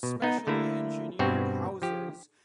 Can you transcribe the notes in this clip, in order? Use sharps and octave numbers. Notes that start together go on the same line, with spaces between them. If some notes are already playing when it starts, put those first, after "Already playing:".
B2
B3 D#4
D3 A3 A#3 E4
G2 B2 C4 F#4 G4
F3 G4